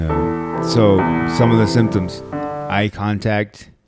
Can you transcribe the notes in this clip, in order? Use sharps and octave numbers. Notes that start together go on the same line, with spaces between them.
E2 A4
C3 E3
E2
C3 E3
G2
D3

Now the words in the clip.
Yeah. So some of the symptoms: eye contact.